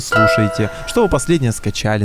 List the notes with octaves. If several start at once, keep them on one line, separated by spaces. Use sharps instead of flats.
B4 E5 F6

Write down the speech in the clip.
слушаете, что вы последнее скачали,